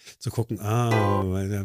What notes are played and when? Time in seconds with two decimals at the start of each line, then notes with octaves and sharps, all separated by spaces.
0.91 F3 G4 B4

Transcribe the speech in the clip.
Zu gucken, ah,